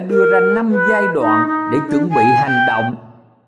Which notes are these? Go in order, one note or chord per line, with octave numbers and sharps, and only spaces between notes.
A#4
B4
D#4
D#4
D4
G#5
G5